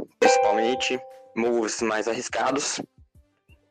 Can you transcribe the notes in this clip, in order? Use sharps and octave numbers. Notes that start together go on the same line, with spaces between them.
B4 C5 G5